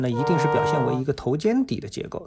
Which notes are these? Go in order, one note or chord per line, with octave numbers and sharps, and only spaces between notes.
D3 A#4